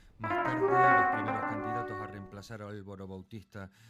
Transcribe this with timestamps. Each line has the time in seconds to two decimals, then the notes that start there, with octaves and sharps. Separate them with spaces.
0.24 E4
0.30 F4
0.38 E4
0.46 D#4
0.60 G4
0.68 C#4 F#4
0.84 C#4
0.91 C4
1.13 D4
1.28 C4
1.43 D4
1.57 F#4